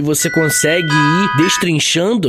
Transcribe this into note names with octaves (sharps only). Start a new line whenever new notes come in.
F#6 B6
G7
B5 D#6 G6 G#6 D#7 F#7
A6 A#6 C#7 E7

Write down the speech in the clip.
você consegue ir destrinchando,